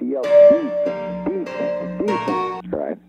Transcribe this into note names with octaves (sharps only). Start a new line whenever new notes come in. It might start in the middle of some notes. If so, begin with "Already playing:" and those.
D3 F#3 A#3 D5
D3 G3 A#3
D3 G3 A#3 C5
A#2 A3 A#4
F#4